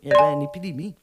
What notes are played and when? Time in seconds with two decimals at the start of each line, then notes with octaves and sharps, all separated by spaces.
0.11 D5
0.15 C6
0.19 G#5